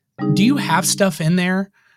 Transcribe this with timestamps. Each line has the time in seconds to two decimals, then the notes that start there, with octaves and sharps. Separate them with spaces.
0.19 C#3 G3 C4 D4 D#4 G#4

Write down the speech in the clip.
do you have stuff in there?